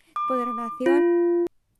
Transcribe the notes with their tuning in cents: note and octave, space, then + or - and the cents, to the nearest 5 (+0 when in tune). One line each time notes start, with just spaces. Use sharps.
D6 +30
F4 -15